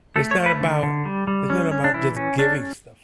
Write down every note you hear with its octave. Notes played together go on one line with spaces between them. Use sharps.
A3 A4
C#5
A3
B4
D3
D3
G3
G3
C#4
C#4
D4
E3 E4
C#4
C#4 D4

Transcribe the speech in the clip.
It's not about it's not about just giving stuff